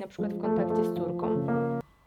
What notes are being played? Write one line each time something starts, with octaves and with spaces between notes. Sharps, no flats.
F3 G#3
A3
F3
A3
F3
A3
C#3
A#3